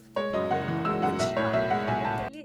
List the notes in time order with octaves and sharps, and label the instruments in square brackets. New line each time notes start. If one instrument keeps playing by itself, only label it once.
[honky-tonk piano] G#3 C#5
F#2 D#5
F#1 F#5
E3
G#3 E6
F#2 F#5
B1 E5
A2 C#5
B1 E5
G#3 F#5
B1 G#5
A2 A5